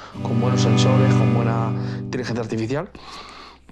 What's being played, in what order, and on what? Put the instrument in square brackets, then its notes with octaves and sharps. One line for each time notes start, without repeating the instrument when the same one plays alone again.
[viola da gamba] G2 B2 B3